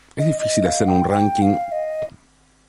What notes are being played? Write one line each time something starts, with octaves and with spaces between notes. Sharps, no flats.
D#5
D#5
F5
G5
G5
F5
D#5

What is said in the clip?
es difícil hacer un ranking